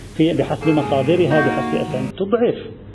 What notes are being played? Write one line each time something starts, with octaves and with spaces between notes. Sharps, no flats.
A#3 A4
G#2 C3 G#4
A#3 D#4 F#4 F5
D#3 G#3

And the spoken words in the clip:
في بحسب مصادرها بحسب أسانيد تضعف.